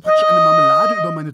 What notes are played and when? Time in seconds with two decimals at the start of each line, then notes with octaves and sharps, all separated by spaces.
0.07 D#5